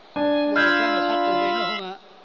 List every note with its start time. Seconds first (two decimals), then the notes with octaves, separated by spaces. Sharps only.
0.16 D4 G#5
0.56 F4 F5 B5 E6 F6 G6 G#6